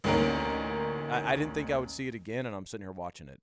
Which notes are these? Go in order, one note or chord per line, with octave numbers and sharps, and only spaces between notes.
A1 D2 A#3 C#4 D#4 A#4